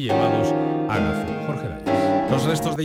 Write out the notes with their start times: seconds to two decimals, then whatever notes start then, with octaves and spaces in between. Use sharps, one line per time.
0.09 D#3 F3 C#4 D#4 F#4 G4
0.94 D#3 G#3 A3 A#4 F5
1.28 D#3
1.86 G2 D#3 G3 C#4 D4 E4
2.28 D2 D#3 A#3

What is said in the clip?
llevados a Gaza. Jorge Dayas. Los restos de